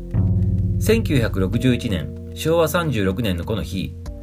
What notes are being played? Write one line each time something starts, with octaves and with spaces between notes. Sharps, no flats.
A1 F#2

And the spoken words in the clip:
1961年昭和36年のこの日